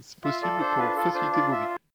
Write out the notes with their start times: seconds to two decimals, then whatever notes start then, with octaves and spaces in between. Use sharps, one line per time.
0.24 F4 E5
0.42 A4 D5
0.61 D4 C5
0.78 F4 B4
0.97 F4 A4
1.14 D4 C5
1.33 F4 D5
1.52 F4 E5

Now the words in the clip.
possible pour faciliter vos vies?